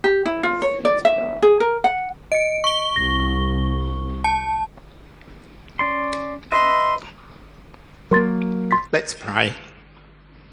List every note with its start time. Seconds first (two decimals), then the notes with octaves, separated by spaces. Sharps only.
0.04 G4
0.26 E4
0.43 F4
0.62 C#5
0.85 D5
1.05 E5
1.42 G#4
1.60 A#4
1.84 F#5
2.32 D#5 C#7 D7
2.64 C#6 G7
2.96 C2 A#6
4.24 A5 C#7
5.79 C#4 D5 C6
6.52 B4 D#5 E5 C6
8.11 F#3 A#3 A#4 C6 A6
8.71 C6 A6 B6